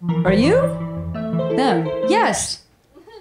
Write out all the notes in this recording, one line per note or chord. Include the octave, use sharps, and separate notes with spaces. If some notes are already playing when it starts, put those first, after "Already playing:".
Already playing: F3
E3 A#4
G1 C5
E3 D5
E3
E3
F2
A3 E5
E3
C5
E4 A4
E4 A#4
E4 C5
A3 C5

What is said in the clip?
Are you? Them. Yes.